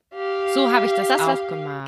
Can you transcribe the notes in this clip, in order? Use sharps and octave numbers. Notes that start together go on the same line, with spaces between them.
G4 F5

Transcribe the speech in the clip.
So habe ich das, das auch was, gemacht.